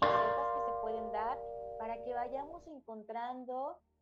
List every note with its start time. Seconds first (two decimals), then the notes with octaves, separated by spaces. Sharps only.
0.02 G4 A#4 D5 F5 C6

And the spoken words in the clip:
recetas que se pueden dar para que vayamos encontrando